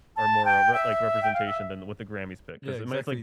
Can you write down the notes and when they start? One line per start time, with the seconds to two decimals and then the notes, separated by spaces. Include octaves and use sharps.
0.17 A5
0.45 G5
0.73 E5
1.23 G5
1.34 F5
1.46 E5